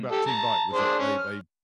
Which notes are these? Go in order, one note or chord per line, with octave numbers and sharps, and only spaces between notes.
G4 A4
A5 A#5
D4 G#4 C5
C#4
F6